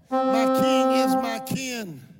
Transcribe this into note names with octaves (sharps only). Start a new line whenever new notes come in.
C4